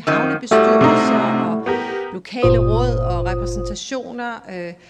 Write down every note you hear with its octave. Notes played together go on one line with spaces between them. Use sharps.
F#2 D#3 F3
A2 G3 A3 F#4
C3 D4 D#4
B3 G4 A#4
G1 A#2 F4 C5 D#6